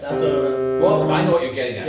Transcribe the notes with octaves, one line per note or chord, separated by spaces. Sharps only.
C3
D#3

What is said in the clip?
That's what I'm. Well, I know what you're getting at.